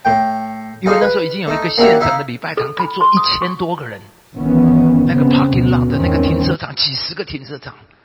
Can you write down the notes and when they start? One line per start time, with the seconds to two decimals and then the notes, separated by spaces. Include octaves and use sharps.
0.05 A2 G5
0.86 D#4 F4 G#4 A4 D#5
1.01 B4
1.47 A3 D#4
1.78 A#3 C#4 D4 E4 F#4 G4
2.00 D#4 E4 E5 F5
2.57 A4
2.80 B5
3.01 C6
3.17 D#6
3.42 C#6
4.34 G1 D#3 E3 B3 C#4
5.09 C#3 B3 C4
5.46 D2 B2
5.92 E2 G#2 D#3 E3 C4 C#4